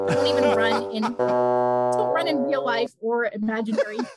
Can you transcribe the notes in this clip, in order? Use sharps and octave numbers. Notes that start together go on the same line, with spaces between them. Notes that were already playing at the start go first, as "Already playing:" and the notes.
Already playing: G2
B2
C#3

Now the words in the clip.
I don't even run in. Don't run in real life or imaginary